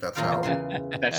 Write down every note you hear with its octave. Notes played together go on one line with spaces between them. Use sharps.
E2 A#2 F4 A#4 F5 G5
C#3 E3 C6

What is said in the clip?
that's how That's